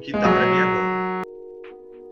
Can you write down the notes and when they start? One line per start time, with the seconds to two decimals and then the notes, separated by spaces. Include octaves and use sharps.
0.14 G#3
0.25 F#3